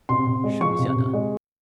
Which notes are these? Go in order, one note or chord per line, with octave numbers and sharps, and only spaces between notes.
C3 C6
C3
G#3
F3 C#6
C3
C3
G#3